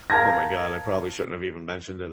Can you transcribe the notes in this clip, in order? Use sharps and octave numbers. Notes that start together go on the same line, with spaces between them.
A#4 F5 A5 G#6 A#6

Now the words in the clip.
Oh my god, I probably shouldn't have even mentioned it.